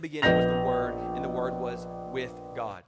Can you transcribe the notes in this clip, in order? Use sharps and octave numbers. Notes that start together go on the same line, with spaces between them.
A#1 B3 D#5 G6 A#6 F7